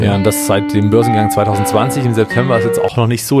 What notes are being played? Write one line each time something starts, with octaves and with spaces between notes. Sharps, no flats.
D4
G5
C#4 B4
F#3 A#6
A#4